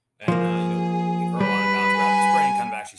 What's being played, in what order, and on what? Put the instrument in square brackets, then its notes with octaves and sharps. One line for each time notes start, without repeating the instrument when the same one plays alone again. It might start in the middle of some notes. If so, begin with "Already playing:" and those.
[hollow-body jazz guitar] F3 A#3 [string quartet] G#4
[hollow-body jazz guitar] G3 [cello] B4
[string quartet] G#5